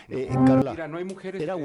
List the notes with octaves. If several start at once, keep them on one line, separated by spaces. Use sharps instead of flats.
C3 C4